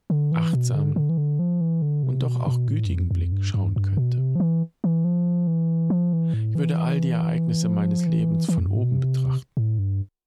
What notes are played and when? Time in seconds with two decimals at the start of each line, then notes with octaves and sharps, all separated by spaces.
0.10 D3
0.32 E3
0.53 B2
0.75 D3
0.96 D3
1.09 E3
1.18 D3
1.39 F3
1.61 E3
1.82 D3
2.03 C3
2.26 B2
2.47 B2
2.68 A2
2.85 G2
2.90 F2
3.11 F2
3.32 G2
3.54 G2
3.76 G2
3.97 B2
4.19 C3
4.35 F3
4.40 E3
4.84 E3
5.05 F3
5.47 E3
5.90 F3
6.13 E3
6.34 A2
6.55 E3
7.63 F3
8.06 E3
8.49 E3
8.58 F2
8.67 G2
8.76 A2
8.84 B2
8.92 C3
9.57 A2
9.79 G2